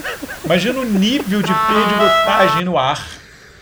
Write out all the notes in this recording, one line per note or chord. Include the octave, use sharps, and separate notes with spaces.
A3
G#3
E5
A3